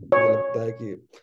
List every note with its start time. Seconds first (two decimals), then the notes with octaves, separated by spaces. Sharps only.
0.12 C#5